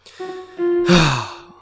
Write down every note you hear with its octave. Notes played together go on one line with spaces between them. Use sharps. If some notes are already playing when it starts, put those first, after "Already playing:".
F#4
F4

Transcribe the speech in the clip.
I